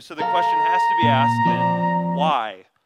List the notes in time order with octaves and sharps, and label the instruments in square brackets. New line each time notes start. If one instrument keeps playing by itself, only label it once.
[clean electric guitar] A4 F5 [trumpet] A#5
[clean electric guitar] A#2
F3 C4 D5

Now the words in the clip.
So the question has to be asked then why